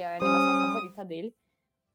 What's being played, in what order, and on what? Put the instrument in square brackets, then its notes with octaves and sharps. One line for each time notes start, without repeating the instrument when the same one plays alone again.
[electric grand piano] G3 C5 [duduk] C#4 [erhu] D#6